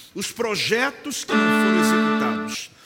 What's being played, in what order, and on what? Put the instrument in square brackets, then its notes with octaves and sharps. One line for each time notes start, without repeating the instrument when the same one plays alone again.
[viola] A3 D4